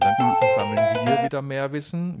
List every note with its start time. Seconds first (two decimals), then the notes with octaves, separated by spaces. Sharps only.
0.01 G5
0.20 A4
0.41 C5
0.59 A#4
0.77 E4
0.95 B4
1.06 A#3